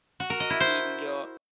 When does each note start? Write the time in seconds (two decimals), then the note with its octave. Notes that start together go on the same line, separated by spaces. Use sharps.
0.20 F#4
0.30 A#4
0.40 D#5
0.50 E4
0.60 C5